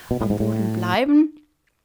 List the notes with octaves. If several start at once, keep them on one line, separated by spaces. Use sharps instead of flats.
B2
A2
G#2
A2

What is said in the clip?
am Boden bleiben.